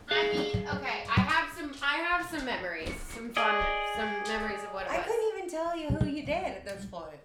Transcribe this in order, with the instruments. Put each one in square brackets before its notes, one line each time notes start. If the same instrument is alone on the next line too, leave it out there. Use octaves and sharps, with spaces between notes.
[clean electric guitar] G#4 F5
[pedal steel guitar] G#4 D5 D#5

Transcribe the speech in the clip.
I mean, okay, I have some. I have some memories, some fun, some memories of what it I was. couldn't even tell you who you did at this point.